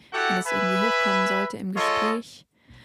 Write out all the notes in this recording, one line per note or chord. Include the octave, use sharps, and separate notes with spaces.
E4 F#4 G4 A4 F#5
B4 E5 G#5 B5
G#3 F4 A4 C#5 D#5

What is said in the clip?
wenn das irgendwie hochkommen sollte im Gespräch,